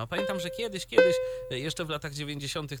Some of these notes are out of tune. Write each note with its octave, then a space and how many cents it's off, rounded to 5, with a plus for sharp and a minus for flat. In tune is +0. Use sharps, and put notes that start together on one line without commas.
C5 +0
C5 -40